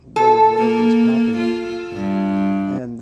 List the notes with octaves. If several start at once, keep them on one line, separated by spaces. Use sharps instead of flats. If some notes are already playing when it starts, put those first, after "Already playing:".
A4
A#3
F4
G2